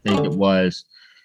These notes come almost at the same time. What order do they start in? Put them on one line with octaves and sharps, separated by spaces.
G4 E4 C#4 D3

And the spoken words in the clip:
think it was,